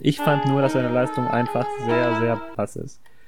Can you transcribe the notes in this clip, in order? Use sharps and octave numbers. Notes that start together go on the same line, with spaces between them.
D4 G#4
D#4 A#4
A4
G#4
E4 A#4